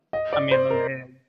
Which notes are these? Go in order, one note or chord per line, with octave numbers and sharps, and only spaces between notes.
D#5
D5
C5
A#4